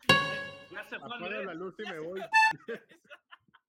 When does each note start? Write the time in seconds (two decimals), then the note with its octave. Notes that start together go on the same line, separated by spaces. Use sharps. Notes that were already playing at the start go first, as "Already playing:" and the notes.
0.09 C#5
2.33 A5